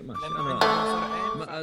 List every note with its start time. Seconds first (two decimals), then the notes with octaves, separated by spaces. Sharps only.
0.15 D6
0.38 C#6
0.61 A3 D6
0.85 C#6
1.09 D6